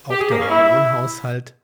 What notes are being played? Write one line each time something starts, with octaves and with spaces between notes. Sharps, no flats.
G4
G#4
A#3
C#4
E4